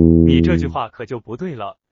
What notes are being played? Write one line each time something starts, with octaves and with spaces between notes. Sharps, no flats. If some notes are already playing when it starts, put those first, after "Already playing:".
Already playing: E2